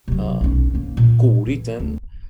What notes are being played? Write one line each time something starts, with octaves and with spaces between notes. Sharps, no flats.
C3 F#3
B1 C#4
F#2 A#3
A#2
E3
D2